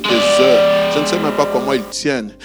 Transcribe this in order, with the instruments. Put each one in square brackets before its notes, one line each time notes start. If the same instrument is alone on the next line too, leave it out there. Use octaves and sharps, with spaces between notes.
[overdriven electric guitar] G#3 D5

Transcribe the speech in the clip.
des heures. Je ne sais même pas comment ils tiennent.